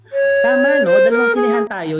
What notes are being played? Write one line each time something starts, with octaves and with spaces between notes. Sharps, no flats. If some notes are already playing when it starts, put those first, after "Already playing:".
C#5
C5
A#4
G#4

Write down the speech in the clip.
Tama, no? Dalawang sinihan tayo.